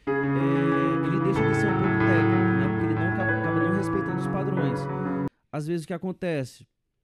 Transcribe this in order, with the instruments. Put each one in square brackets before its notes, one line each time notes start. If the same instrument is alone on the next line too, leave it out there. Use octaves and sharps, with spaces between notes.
[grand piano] C#3 G#4
C#3
E3
E3
E3
C#3
E3
C#3
A2 A4
A2
F#3
A2
A2
F#3
F#3
F#3
A2
A2
A2
A2
C#5
A2 B4
E3
E3 C#5
E3
C#3
F#3
C#3
F#3
C#3 B4
C#3
F#3
C#3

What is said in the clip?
é, ele deixa de ser um pouco técnico, né, porque ele não acaba, acaba não respeitando os padrões. Às vezes o que acontece?